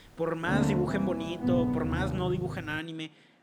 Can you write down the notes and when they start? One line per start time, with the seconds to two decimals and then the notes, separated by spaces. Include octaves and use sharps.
0.44 D#2 B2 D3 A3 A#3 C4
0.90 E3 G3
1.40 F#1 B1 G#2 D3 B3
1.83 D#2 C3 D#3
2.26 G#1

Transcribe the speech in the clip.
por más dibujen bonito, por más no dibujen anime,